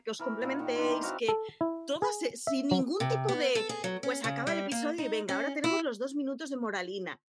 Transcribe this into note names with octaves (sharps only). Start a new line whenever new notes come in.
E3 A#4 B5
A#2 D#4 F#5
D#3 D#4 G4
D#3 D4 A4 C6
E3 G4 A#5
C4 F#4 D#5 F5
A4
E4
G#4
E5
F#3
C3
B3
A4
G#4
F#3
C#4
C#3
G3
A#3
D#4
C#4
E4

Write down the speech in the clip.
que os complementéis, que todas, eh, sin ningún tipo de, pues acaba el episodio y venga, ahora tenemos los dos minutos de moralina.